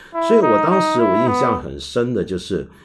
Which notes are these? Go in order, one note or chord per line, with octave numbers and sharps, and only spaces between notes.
E4
D#4
D#4
E4
B3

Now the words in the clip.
所以我当时我印象很深的就是